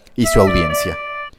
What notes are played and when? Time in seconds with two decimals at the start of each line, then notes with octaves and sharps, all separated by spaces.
0.25 E5
0.47 D5
0.70 D5